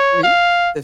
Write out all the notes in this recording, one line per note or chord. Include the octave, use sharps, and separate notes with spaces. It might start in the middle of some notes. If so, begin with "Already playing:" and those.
Already playing: C#5
F5